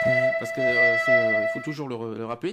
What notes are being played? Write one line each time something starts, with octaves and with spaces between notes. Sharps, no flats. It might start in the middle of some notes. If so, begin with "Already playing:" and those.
Already playing: E5
E5